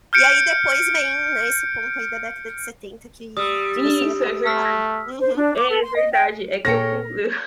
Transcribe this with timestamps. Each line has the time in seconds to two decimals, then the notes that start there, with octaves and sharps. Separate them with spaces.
0.13 F6 G6 C#7 D7
3.37 G3 D#6 E6
4.46 A3 E6 F6 B6
5.20 C5
5.35 D4
5.55 D6
5.70 A4
5.82 C6
5.97 D#5
6.13 G5
6.65 A#2 G#4 A4 C#5 G5 F6 A#6 C#7